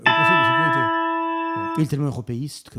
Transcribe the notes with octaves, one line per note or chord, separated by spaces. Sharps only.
E4 A5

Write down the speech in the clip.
au Conseil de sécurité. Il est tellement européiste que.